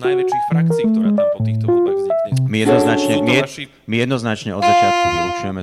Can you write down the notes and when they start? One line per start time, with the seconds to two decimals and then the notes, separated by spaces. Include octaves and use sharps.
0.05 F#4
0.32 G#5
0.52 E3
0.70 A#4
0.84 A3
1.05 G#3
1.18 D5
1.40 A2
1.68 F4
1.88 G4
2.10 E5
2.32 C3
2.65 C#4 D4 F#4 G#4 A4 C#5
4.60 F4 F5